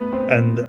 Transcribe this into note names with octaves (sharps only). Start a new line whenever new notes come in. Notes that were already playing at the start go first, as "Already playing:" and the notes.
Already playing: A3 B3 B4
C4 C5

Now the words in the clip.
and